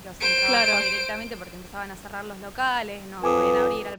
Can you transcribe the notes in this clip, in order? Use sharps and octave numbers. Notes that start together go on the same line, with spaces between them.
C5 D7
F2 B4 G#5 D6 D#6